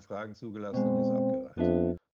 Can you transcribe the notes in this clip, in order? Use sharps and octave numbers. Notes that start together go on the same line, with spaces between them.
B2 G#3 C4
F2 B3 D4 E5